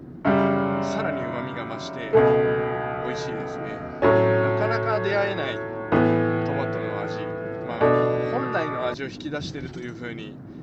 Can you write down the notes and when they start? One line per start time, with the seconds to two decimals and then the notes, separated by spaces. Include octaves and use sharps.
0.25 F#2 C#3 G3
2.13 C#2 B2 A3
4.02 A2 F#3 C#4
5.92 A2 E3 B3
7.81 B2 A3 D4